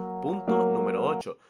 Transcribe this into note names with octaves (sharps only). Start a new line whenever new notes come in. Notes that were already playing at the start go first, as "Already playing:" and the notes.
Already playing: F#3 A#3
F#3 A#3